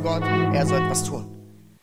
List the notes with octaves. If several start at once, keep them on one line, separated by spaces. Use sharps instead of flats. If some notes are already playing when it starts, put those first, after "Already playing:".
Already playing: G#2 E3
F#4
F#4